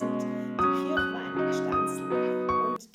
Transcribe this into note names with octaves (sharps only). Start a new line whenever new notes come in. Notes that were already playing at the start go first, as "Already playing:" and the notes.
Already playing: B2 G#3 C#4
F#3 C#4 D#6
F#6
C#3 F#3 D#4
D#6
F#3 B3 D#4
C#6